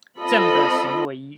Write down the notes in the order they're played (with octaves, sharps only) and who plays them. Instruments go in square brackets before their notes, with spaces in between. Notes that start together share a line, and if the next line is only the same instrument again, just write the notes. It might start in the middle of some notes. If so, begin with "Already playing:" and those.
[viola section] C4 F4 A4 D#5 B5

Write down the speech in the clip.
这样的行为